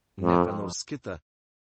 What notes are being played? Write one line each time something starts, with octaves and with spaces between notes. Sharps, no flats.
F2